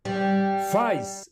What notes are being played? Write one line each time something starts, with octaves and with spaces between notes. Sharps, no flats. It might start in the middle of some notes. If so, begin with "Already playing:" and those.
G3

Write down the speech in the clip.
faz